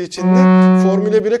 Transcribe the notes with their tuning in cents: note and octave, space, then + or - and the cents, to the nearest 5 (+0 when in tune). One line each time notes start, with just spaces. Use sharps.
F#3 +0